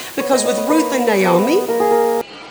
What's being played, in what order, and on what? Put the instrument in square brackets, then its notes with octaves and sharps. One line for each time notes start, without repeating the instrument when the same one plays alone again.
[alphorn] B3 [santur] C#5
[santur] D#5
D#5
B4
[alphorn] A#3 [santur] B4
[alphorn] B3
[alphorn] A#3 [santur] A#4
[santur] G#4
A#4